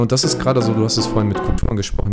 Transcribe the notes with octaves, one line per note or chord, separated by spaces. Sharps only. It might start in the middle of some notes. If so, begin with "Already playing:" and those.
B2 F#3 A3 D#4 F#4
B2 G3 C4 E4
B2 A3 C4 E4
F#3 C4 F#4